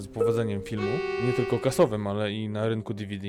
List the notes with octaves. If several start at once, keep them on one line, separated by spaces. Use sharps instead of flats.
A#4
F#4 G4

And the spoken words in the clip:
z powodzeniem filmu, nie tylko kasowym, ale i na rynku DVD.